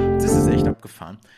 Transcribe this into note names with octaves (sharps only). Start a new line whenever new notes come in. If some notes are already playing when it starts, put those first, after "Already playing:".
Already playing: F1 G4
D#2 D3 F3 A4